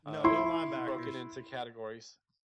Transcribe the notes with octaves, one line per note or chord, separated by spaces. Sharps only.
E4 C6